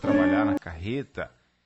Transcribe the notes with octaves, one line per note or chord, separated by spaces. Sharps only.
C#4 D4 C#5 D5